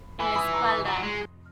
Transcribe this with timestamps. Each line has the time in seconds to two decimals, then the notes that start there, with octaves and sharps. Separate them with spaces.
0.19 E3 G#5 B5
0.36 B5 D#6
0.53 A#5 C#6
0.63 C#6
0.68 B5 D#6
0.85 F#3 A#5 C#6
1.02 G#3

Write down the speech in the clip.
en la espalda